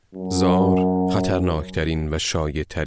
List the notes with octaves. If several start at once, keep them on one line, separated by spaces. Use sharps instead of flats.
F#2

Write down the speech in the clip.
زار خطرناکترین و شایع